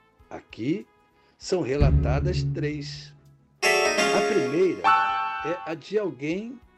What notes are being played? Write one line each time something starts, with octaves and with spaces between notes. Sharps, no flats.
D2 C#3
F#4 G#4 A4 C#5 D5 E5
D#4
G#3 C#4 F4 C#5
G5 A5 C#6 E6 F#6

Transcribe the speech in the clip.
Aqui são relatadas três. A primeira é a de alguém